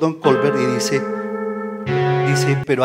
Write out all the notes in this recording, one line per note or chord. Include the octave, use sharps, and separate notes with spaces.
G#3 A3 G#4 A4 C5
C#3 F#4